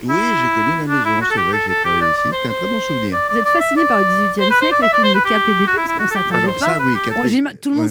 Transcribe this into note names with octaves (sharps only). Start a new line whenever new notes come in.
E4
D4
E4
F#4
A4
G4
A4
A4
G4
D5
D5
C5
C5
D5
D5
D5
E5
D5
C5
B4
C5
D5
E5
D5
C5
B4
G4
F#4
E4
E4
F#4
A4
G4
A4
C5
E5
B4
G4
A4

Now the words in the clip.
Oui, j'ai connu la maison, c'est vrai que j'ai travaillé ici. C'est un très bon souvenir. Vous êtes fasciné par le XVIIIe siècle, les films de Cap et d'épée, parce qu'on s'attendait Alors pas. ça, oui, On- tout le monde Ouais.